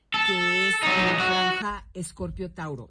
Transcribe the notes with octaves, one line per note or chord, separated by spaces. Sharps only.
A4
F#3 D#4
F#4